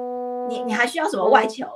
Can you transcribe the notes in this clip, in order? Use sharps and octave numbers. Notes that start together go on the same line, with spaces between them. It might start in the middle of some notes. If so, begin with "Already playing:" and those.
Already playing: B3
A3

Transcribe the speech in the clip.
你你还需要什么外求？